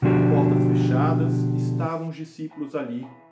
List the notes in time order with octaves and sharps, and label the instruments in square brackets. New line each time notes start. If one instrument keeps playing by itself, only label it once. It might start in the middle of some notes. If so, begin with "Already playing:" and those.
[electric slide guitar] B2 D3 F3 D4 F#4 G4